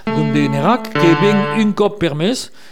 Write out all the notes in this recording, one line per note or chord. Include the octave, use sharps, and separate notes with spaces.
A3
D3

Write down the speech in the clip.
de Nerac, que ven un cop per mes,